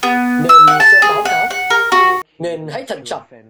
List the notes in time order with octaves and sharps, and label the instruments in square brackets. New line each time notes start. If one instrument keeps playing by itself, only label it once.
[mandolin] B3
E6
F#5
A5
G#4
F#5
F#5
A#4
F#4